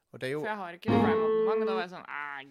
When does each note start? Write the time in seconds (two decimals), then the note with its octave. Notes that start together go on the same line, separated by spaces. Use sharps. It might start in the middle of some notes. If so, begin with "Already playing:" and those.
0.88 A#3 C#4 F4 F#4 G#4 A#4
1.00 A3